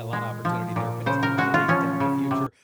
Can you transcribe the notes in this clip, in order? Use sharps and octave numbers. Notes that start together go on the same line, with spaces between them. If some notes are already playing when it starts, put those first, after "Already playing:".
Already playing: A#2
G#3
F3
A#2
C#3 C5
A#4
G#3 F#4
F4
F3 C#4
C#3
C3